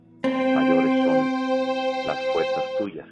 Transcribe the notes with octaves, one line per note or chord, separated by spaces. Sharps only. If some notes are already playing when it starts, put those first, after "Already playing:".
C4 C5 G5